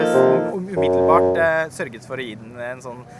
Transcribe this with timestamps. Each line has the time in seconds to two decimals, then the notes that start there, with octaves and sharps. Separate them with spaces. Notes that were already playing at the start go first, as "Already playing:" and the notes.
Already playing: F3 A#3 D#4 A4
0.14 C3
0.76 F#2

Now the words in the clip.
umiddelbart eh, sørget for å gi den en sånn,